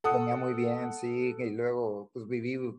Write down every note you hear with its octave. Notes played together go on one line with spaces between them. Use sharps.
A4 F#5 D#6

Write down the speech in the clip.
Venía muy bien, sí, y luego pues viví